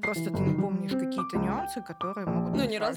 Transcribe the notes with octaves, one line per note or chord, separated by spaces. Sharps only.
C7
E3
G1
D#3
G3
C4
D6
C#2
G5
D6
A#1
D2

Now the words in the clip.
просто ты не помнишь какие-то нюансы, которые могут ну, быть. Ну, не важны.